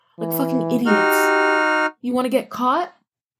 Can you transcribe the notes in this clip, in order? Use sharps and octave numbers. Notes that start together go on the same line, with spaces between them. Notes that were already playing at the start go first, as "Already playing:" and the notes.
E3
D#4 F#4 G4 F6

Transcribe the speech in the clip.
Like fucking idiots. You want to get caught?